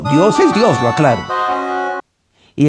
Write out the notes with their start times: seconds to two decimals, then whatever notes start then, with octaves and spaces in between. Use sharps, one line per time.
0.05 D4 D#6
0.35 G4 D6
0.52 F#5 A5 C#6 E6
1.06 B5
1.29 F#4 C5 D#5
1.49 C#4 F#4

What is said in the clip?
Dios es Dios, lo aclaro. Y